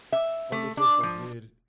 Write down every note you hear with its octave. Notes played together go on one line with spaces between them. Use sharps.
E5
A3
D4
F3